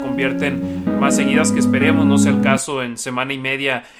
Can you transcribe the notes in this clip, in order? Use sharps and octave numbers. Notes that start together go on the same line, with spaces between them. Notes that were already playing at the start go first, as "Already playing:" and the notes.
Already playing: C#4
F3
F#2
F#2
G#3 B3 D#4
B3 D#4
G#3
C#4
G#2 B3
G#2
G#2 C#4
G#3
B2 B3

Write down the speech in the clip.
convierten más seguidas que esperemos no sea el caso en semana y media